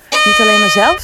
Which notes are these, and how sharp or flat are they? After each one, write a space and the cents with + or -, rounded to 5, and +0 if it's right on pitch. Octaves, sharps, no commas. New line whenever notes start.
D#5 -25